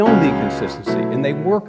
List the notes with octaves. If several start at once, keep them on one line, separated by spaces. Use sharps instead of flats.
C#2 C#3 G#3 C#4 F#4
B2 F#3 A3 E4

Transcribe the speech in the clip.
own the inconsistency and they work